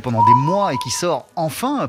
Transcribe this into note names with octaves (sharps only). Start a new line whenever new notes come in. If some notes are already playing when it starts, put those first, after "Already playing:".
A#5
B5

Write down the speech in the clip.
pendant des mois et qui sort enfin.